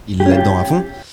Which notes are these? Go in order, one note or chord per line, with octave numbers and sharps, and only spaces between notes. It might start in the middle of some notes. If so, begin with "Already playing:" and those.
G4
C#4
F4
G4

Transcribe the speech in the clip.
il est là-dedans à fond.